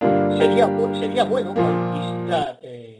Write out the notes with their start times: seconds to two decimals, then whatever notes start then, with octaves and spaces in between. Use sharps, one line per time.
0.01 G2 D3 G3 A#3 D4 F4
0.40 G4 A#4
1.56 A#2 F3 A#3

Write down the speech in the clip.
sería, sería bueno conquistar,